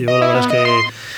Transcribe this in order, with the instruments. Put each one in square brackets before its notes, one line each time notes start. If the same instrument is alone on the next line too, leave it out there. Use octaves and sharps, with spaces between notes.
[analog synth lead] D#5
E4
B3
D#5
C6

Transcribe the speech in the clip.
Yo la verdad es que